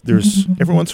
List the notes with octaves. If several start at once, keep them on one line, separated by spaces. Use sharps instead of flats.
F#3
G#3
G3
F#3
F3
E3